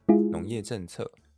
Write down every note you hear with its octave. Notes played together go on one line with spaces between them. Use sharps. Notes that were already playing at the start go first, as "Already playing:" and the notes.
G#3 E4 F4 G#4